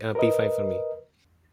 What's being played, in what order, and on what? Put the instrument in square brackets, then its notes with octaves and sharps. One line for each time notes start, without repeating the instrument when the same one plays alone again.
[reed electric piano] A#4 B4 D#5